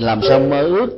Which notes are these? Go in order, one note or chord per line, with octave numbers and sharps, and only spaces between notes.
G4 A#4 C5 C#5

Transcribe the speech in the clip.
làm sao mơ ước